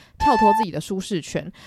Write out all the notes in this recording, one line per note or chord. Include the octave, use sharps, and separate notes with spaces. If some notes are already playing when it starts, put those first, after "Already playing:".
A5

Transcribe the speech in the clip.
跳脱自己的舒适圈？